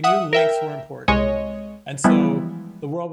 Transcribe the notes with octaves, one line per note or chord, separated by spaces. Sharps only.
E5 F#5 D#6
A#4 E5 G5
C2 G#3 C#5 D#5
E3 F3 G3 G#3 B3 E4